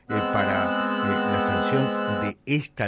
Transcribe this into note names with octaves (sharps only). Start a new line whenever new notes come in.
G#3 B3 C4 E6 F#6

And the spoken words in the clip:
para la sanción de esta